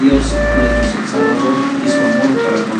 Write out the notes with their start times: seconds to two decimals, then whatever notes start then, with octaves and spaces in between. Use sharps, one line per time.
0.13 A1
0.30 D5
1.14 C#4 A4
1.37 C#6
1.83 D5
2.34 A#4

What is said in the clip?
Dios nuestro Salvador y su amor para con